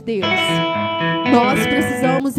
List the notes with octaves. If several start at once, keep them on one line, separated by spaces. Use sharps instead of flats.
G#2 E4
F#4
E4
E3
G#2
E3
G#2 B3
G#3
E3 A3
B3
G#2
E3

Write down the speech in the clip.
Deus. nós precisamos